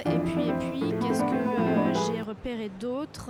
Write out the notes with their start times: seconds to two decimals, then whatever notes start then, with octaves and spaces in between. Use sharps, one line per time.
0.05 F2 E3 D4 F4
0.25 E4
0.37 D4
0.47 C4 E4
0.81 A2 F3
0.91 A3
1.00 B3
1.10 A3 C4
1.19 B3 D4
1.32 A3 C4
1.45 B3
1.52 A3
1.57 A2 F3 B3
1.67 A3 C4
1.76 B3 D4
1.85 C4 E4
1.95 G#4 B4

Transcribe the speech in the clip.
Et puis et puis qu'est-ce que euh, j'ai repéré d'autre?